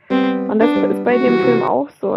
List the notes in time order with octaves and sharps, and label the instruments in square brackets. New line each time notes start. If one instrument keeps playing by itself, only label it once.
[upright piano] G3 B3 [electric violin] C4
[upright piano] B3 [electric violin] D4
[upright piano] G3 B3
[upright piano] F#3 A3 [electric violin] F#4
[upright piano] E3 G3
C3 E3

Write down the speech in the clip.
Und das ist bei dem Film auch so.